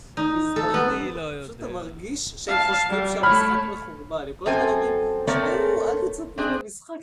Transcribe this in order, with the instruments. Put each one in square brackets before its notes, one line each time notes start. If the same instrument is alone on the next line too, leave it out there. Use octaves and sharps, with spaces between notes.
[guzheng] D#4
A4
B3
[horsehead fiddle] F5 A5
G3
[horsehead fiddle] A3 C#5 [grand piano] B5 F6
[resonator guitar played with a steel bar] F#2 C4 A4 C5 G#5
A3 A#3 C4 A#4 C#5 D5
C4 D4 G#4